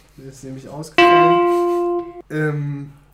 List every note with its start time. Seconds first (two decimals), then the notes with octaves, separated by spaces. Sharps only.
0.98 F4